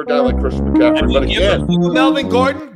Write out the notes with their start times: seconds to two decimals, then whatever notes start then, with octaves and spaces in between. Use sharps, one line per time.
0.06 B3
0.28 C2
0.51 C#2
0.74 D#4
1.01 B1
1.17 A1
1.38 A#1
1.51 D2
1.68 F3
1.93 D#4
2.23 F#2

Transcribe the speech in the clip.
a guy like Christian McCaffrey. I mean, but give again, him, give him Melvin Gordon,